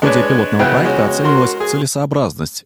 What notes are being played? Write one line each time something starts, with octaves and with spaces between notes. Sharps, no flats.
G#3 D4 B4 C#5
C#3 B3 E4 F#4 F#5 G5
G#3 C#4 F#4
F#4 A#4 C6
G#4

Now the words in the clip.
ходе пилотного проекта оценивалась целесообразность